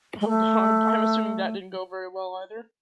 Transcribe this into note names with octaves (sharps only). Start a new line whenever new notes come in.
G#3
A3